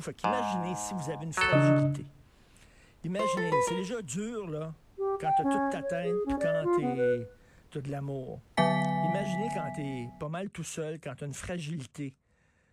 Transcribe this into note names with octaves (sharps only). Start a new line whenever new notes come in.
G#2
F#3 A4
C#3 D4 D#5
C5
A4
B4
A#4
G4
G5
C#4
C#5
G#4
C#4
D5
F4
B3
B4
D3 F#3 B3 E5 G#5 B6